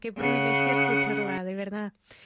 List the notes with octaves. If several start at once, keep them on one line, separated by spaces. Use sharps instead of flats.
C#3 F#5